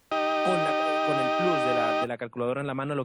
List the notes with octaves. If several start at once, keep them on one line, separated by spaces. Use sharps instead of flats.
D#4 G4 D#5